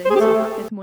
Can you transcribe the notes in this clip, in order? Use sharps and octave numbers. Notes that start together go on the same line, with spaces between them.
C5
G#4
G4
A3